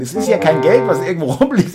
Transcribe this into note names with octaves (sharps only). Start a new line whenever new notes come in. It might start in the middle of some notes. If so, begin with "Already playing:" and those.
F2
F3
G2
C3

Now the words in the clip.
Das ist ja kein Geld, was irgendwo rumliegt.